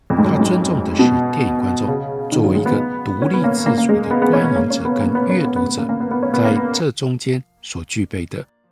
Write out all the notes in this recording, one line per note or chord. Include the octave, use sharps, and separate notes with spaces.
F2
G#2
F#2
G#2
B2
C#3
D#3
F#3
G#3
B3
C#4
B3
A#3
A#3
A#3
G#3
B3
B3
C#4
B3
A#3
C#4
B3
A#3
B3
C#4
B3
B3
B3
A#3
A#3
B3
B3
C#4
B3
A#3
B3